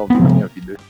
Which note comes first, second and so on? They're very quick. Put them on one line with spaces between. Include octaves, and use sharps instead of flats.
B3 C4 F3 C3